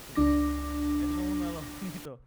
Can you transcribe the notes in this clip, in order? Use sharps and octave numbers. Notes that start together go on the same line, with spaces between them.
C#2 D4 D6 A#6